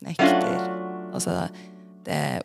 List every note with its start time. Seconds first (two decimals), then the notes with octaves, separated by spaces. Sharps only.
0.19 F#3 A3 C#4 D4 F4 F#4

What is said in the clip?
nekter. Altså, det